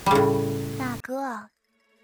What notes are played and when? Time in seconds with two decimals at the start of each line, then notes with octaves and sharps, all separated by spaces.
0.06 G3
0.11 C#3
0.15 A2